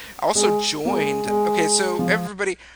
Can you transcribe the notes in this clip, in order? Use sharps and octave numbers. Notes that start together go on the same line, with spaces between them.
G#3
A#3
G#3
G#3
F3